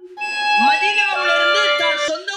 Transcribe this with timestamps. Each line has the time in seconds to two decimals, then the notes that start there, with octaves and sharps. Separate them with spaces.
0.21 G#5 E7
1.15 D5 F6
1.67 C7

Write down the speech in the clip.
மதீனாவுல இருந்து தான் சொந்த